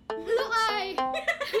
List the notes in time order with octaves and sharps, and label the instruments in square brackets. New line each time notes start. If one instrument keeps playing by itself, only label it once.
[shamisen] A3
A3
B3
C4